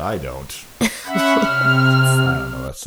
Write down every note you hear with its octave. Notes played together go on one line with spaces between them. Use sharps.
C#4 E5 F#5 B5
C3 F6